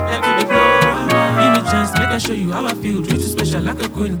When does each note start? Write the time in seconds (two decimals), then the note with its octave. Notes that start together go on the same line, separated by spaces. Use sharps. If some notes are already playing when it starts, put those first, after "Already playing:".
Already playing: G#3 C4 F4
0.21 A4 B4
0.49 C4 F4 B4 C#5
1.07 A#3 D#4 G4 C#5 D#5
1.36 D5 E5
1.64 B3 E4 G4 D#5 F5
1.93 E5 F#5